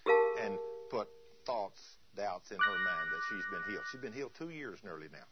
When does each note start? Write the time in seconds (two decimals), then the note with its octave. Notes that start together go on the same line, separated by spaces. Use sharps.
0.06 G4 G#4 A#4 F5 A5
2.59 D6 F#6 A#6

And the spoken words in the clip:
and put thoughts, doubts in her mind that she's been healed. She's been healed two years nearly now.